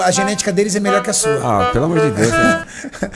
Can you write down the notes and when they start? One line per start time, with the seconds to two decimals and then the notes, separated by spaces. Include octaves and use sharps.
0.16 C4
0.87 B3
1.23 A3
1.59 B3
1.95 A3
2.32 E4